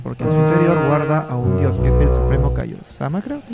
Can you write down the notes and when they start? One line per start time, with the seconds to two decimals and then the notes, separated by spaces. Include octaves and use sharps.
0.22 D#3
1.41 F#2
1.75 B1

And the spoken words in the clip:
Porque en su interior guarda a un dios, que es el Supremo Kaiosama, creo, si